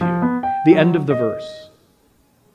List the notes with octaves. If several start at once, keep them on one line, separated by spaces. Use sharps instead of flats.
F3
B3
G5
F#3
D#5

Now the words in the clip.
you. The end of the verse.